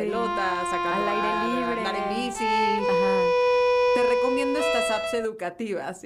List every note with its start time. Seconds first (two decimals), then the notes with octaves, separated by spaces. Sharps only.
0.12 F4
1.91 G4
2.36 A4
2.81 B4
4.59 E5